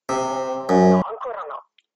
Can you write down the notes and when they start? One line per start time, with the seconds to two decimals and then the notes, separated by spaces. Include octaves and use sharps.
0.09 C3
0.69 F#2